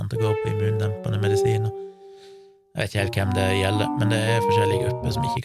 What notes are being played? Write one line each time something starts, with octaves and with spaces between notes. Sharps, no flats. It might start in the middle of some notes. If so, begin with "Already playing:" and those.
A4
F#3
G4
A#2
B3
D4
G3
A#4
B2
D#2
A#3